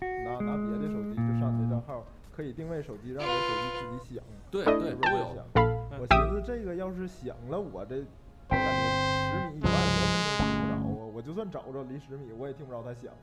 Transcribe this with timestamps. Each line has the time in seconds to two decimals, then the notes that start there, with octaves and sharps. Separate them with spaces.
0.02 F#4
0.40 G#3
1.17 A#2
3.20 F4 B4
4.66 A3 D4 E4 D#5
5.03 G5 A5
5.55 A#1 A4 F5 B5
6.10 A#1 G4 E5 D6 D#6
8.51 G1 C4 C5 G5 B6
9.64 C2 G2 C#3 F3 G#3
10.39 G1 A3 C#4